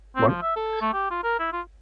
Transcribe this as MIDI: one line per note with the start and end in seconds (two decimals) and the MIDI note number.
0.16 0.26 60
0.28 0.41 53
0.42 0.55 76
0.56 0.76 69
0.81 0.90 57
0.93 1.09 67
1.11 1.19 65
1.23 1.37 70
1.39 1.49 64
1.53 1.61 65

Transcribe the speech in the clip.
bueno,